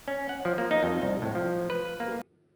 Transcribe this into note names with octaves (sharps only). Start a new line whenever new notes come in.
C#4
F#5
F3
A#3
D#4
F2
C2
A2
F3
B4
A#3